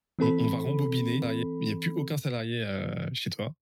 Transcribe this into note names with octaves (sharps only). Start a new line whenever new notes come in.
E3 C4 A4 B5